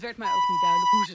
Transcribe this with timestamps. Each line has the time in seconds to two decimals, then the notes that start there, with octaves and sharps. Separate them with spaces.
0.24 B5